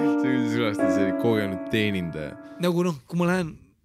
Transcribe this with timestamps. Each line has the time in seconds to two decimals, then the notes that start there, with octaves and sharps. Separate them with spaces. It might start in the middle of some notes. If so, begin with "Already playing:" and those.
Already playing: A#3 D4
0.79 C#4 E4